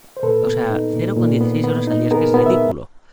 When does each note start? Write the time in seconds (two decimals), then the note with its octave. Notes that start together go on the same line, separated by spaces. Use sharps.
0.17 C5
0.23 A#2 A4 B4
0.47 B3
0.70 D#4
0.93 A#2
1.16 A#2
1.41 B3
1.64 B3
1.87 D#4
2.11 B3 G#4 A#4
2.34 B3
2.46 E5